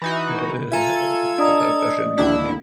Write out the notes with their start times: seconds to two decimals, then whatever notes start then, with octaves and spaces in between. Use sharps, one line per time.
0.02 E3 D#4 F#4 B5
0.72 F4 A4 E5 G#5 A#5 G#6
1.38 D4 D5 D#5 A#5 D#6
2.18 D2 D#3 A#3 D4 E4